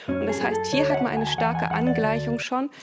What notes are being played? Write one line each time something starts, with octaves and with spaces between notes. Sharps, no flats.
F#2 C#4
G#4
F#2 G#4
A4
D2 C#5
E5
F#5
D2
G#5
G#5
E2 F#5
G#5
E2 F#5
D5
D2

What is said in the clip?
Und das heißt, hier hat man eine starke Angleichung schon.